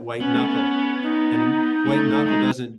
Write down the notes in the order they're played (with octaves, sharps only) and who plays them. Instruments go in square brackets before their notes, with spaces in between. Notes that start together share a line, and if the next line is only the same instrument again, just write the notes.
[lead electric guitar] B3 [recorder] C#4
[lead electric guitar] A3
B3
[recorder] D#4
[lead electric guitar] A3
G#3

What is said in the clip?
white knuckle and white knuckle doesn't